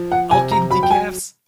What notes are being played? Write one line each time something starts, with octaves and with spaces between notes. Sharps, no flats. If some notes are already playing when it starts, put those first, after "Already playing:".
Already playing: F3
F#5
C3 G#5
A#5
F#3 B5
G5
G#5